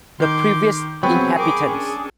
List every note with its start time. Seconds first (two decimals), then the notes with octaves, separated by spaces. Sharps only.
0.20 D#3 C6 D6 G6
1.03 F#3 B3 C4 G#4 G5 B5 C#6
1.36 G#4 A#4 D6
1.67 C#4 D4